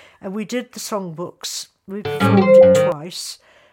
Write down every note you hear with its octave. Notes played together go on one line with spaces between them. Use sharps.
D3
A2 G3 C#4
G4 C5
F#2
D#3